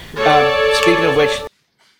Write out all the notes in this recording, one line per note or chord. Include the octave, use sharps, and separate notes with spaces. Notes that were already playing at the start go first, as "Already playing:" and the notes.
A4 C#5 D5 A5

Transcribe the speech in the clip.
Um, speaking of which,